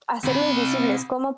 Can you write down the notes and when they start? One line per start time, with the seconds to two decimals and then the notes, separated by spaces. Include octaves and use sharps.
0.24 C3 B5